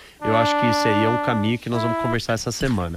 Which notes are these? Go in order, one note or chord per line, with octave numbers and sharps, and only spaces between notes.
D4
E4